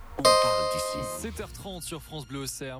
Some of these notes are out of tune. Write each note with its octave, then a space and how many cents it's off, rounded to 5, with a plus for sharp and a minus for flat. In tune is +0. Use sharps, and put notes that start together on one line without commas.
C5 +0 D#5 +0